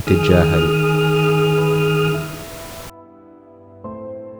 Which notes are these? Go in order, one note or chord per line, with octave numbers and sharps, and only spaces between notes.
D#3 G#4 D#6 F6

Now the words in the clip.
تتجاهلوا.